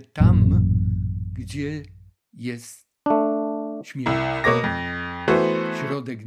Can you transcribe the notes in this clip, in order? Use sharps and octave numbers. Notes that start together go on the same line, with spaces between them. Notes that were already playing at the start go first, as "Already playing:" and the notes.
A1 F#2 A#2
A3 D4
C2 E4
B2 A#3 C#5 D6 A#6
F2
E3 A3 B3 F#4 C5